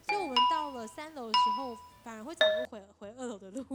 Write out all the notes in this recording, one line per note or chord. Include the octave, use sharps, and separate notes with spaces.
G#5
B5
B5
D#5